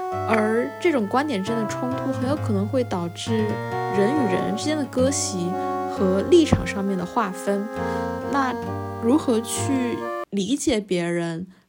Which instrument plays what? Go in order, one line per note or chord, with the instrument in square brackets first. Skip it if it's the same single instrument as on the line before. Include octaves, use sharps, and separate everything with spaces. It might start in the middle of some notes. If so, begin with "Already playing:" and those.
Already playing: [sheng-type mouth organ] F#4
[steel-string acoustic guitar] G2 [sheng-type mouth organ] E5
[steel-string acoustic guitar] G#2
[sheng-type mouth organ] A4
A4
[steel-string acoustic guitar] C#3 [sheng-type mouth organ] E4
[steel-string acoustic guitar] C3
[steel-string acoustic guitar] B2 [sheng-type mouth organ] C4
[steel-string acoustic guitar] A2
F#2
G2
[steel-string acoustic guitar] G#2 [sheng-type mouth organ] F5
[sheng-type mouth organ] F5
[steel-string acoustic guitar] A2 [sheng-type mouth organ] A#4
[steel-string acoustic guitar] A2
A#2
[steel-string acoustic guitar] B2 [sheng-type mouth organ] F#4
[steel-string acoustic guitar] C3
[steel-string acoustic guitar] A#2 [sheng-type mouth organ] C#4
[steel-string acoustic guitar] A#2
[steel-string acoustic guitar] A2 [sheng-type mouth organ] C#4
[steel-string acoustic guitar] G#2
F#2
[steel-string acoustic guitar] G2 [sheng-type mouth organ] F#4
[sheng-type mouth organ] C#4
[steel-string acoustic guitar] F#2 [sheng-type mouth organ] C4
[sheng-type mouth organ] C4
G#4
C4
[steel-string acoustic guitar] F2 [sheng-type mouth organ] A#3
[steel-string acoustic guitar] F#2 [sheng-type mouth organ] A#3
[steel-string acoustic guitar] F#2
[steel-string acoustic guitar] G2 [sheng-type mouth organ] G4
[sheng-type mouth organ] A#3
[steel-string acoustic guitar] G#2 [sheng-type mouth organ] F4
[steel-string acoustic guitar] A2
G#2
[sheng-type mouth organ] D5